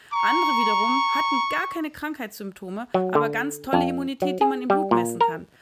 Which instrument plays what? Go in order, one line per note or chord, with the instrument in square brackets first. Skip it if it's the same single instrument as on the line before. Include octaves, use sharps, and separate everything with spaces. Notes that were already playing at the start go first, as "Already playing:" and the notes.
[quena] A#5 [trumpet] C#6
[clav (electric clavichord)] F#3
D3
F2
F#3
G#4
G3
A#2
A#4